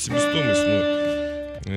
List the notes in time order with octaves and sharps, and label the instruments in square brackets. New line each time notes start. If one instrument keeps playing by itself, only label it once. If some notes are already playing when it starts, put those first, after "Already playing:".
[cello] D4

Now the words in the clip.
себестоимость, ну, э,